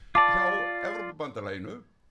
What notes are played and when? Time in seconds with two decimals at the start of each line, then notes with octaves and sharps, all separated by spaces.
0.15 F4 D5 A5 D6